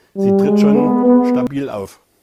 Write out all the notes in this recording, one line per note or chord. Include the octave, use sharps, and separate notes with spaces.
G3
G#3
B3
B3